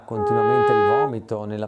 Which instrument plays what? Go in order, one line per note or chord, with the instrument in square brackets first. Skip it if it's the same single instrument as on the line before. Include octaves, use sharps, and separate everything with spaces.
[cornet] G#4